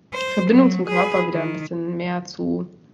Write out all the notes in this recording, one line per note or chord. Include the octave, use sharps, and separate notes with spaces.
C5
F#3
G#4 B4
D#3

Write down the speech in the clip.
Verbindung zum Körper wieder ein bisschen mehr zu,